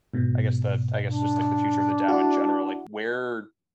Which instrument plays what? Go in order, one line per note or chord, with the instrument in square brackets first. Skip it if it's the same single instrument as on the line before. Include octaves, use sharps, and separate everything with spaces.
[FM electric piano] G#2 B2
[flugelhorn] D4
[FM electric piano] E4 F#4